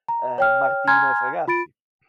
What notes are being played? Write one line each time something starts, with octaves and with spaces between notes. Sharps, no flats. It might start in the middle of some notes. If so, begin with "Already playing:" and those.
A#5
C#5 G5 F6
G#5 A#5 C6 F6 G#6
F4 B5 A6 D7